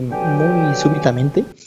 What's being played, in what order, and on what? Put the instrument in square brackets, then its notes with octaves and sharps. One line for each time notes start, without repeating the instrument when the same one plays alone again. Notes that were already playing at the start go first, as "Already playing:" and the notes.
[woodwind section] B2 D3 F#3 G4 G5 G#5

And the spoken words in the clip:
muy súbitamente,